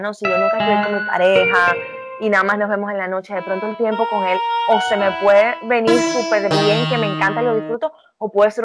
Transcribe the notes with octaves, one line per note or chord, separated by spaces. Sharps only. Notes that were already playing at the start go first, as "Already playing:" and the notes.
E5
G#3
F#6
A#4
C5
E4
A#4
F#5
E4
E4
D#3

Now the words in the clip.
¿no? Si yo nunca estuve con mi pareja y nada más nos vemos en la noche, de pronto el tiempo con él o se me puede venir súper bien, que me encanta y lo disfruto, o puede ser